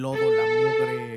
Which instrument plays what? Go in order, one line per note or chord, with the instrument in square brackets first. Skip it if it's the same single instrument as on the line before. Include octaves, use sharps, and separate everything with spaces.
[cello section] A4